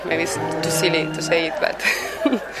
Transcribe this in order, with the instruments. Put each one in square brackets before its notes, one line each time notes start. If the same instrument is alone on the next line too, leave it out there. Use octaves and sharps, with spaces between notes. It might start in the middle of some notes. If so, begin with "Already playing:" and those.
[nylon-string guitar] C4 C#5 [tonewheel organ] G4 A#4
[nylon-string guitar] D3 [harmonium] E3 D#4
[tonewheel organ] D#3 F6 [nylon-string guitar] F#3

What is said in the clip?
Maybe it's too silly to say it, but